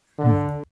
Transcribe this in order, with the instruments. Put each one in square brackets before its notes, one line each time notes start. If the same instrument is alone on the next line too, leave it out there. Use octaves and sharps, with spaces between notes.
[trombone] D3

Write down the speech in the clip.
Mm-hmm.